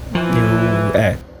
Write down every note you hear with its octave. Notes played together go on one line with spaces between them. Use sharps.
E3 F3